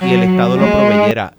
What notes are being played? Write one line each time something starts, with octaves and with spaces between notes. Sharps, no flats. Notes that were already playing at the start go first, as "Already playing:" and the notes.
Already playing: F#3
G#3